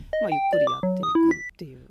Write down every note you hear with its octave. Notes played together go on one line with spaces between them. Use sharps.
D#5
G5
D5
D6
F#3
D#6
E4
B6